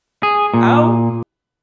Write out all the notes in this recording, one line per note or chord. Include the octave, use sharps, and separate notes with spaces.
G#4
A#2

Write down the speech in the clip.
أو